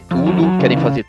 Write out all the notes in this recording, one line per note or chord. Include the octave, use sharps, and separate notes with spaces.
F2
F#3
F#3
C#3
E3